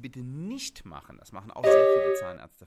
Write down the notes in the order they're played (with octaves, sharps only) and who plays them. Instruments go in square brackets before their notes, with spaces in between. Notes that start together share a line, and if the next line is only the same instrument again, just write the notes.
[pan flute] G4 [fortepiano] C#5 D#5